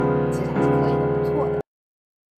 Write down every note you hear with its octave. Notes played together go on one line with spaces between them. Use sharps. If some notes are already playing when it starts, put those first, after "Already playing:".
Already playing: D#2 C#3 F3 G#3 B3
D#2 C#3 F3 G#3 B3